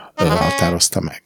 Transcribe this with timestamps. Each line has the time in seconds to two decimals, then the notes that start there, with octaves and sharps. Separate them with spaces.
0.19 D#4
0.24 D3
0.30 G#3
0.35 A3
0.41 C#4